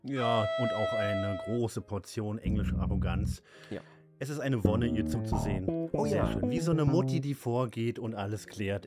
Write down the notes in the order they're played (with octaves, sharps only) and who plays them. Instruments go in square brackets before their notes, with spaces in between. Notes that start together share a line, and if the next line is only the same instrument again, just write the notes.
[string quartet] E5
[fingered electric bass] E1 B1
[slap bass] F#2
D#2
A2
D1
E3
D3
A1
B3
E3
D3
C3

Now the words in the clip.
Ja, und auch eine große Portion englische Arroganz. Ja. Es ist eine Wonne, ihr zuzusehen. Oh sehr ja. schön. Wie so eine Mutti, die vorgeht und alles klärt.